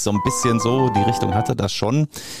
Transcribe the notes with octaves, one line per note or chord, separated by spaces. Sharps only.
B5
B3 C6
D6
E3
C6
G3
A5
B3 G5
E3
F#5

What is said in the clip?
So ein bisschen so, die Richtung hatte das schon.